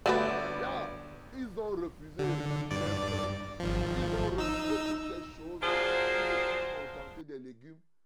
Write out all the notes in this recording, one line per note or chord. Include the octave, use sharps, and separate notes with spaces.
G1 A3 F#4 B4 D5 E7
D3
G2 D5
G#1 F3
D#4 E6
F#3 A#3 D4 F4 G#4 C5